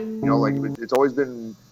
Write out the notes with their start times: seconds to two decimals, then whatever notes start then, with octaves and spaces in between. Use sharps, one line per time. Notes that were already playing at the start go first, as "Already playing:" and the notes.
Already playing: A3
0.23 C#3